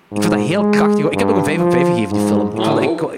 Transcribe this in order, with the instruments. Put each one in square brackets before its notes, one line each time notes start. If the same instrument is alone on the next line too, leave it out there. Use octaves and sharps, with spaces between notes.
[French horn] G#2
G#3
G2
F3
G#2
A2